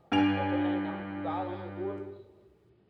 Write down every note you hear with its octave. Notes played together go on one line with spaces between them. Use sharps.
G2 G#5 D7 F7